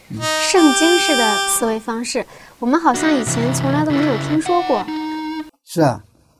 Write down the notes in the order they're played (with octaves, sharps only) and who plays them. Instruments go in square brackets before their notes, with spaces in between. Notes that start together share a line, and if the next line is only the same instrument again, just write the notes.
[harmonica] D#4
G4
[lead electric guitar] D4 F#4
C3 E3
C#3 E4
D#4 F#5
D#4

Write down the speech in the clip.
圣经式的思维方式，我们好像以前从来都没有听说过。是啊。